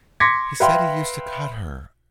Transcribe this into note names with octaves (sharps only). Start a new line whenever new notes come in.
C6 D6 G#6 A#6 B6 C#7
B4 E5 F5 G5 B5 C6